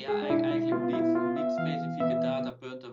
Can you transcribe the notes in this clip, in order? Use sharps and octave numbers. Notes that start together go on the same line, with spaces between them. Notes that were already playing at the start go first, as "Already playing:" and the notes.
Already playing: G#3
G#4
D4
B2 E4
E4
B3 F4
E4
B3 F4
E5
E3 F5
B3 E5